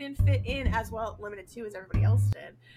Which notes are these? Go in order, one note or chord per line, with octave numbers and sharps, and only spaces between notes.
G2
F2
F2
G#2